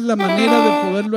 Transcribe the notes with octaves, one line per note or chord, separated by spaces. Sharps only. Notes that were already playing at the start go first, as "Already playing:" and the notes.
G4
E4
C4
D4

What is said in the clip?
la manera de poderlo